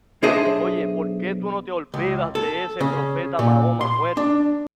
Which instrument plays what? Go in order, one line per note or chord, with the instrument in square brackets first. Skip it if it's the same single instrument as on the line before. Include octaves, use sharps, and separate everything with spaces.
[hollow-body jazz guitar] B1 D4 G#4 C5 D#5 E5
C#2
A4
C#3
A#2
C6
D4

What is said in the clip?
oye, ¿por qué tú no te olvidas de ese profeta Mahoma muerto